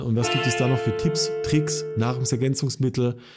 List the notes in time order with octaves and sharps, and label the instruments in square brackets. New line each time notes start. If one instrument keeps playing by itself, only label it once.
[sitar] A3 F4 A4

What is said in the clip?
Und was gibt es da noch für Tipps, Tricks, Nahrungsergänzungsmittel